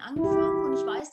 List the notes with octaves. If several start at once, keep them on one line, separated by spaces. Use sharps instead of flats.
E4
G4
E4